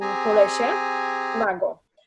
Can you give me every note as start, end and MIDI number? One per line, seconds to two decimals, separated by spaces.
0.01 1.44 60
0.01 1.44 67
0.01 1.44 68
0.01 1.44 80
0.01 1.44 82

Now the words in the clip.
po lesie nago.